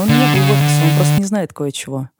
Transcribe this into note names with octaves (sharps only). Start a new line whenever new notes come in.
D3
C#3
D3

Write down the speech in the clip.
Он не был в офисе, он просто не знает кое-чего.